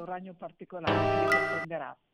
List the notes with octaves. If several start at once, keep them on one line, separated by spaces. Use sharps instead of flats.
G#2 E3 G3 G4 E5
D#6 F6 B6